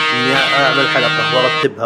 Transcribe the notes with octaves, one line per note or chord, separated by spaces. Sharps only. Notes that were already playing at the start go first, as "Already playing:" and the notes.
Already playing: D#3
D#3